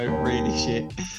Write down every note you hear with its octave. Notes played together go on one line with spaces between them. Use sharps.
D#2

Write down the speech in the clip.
really shit.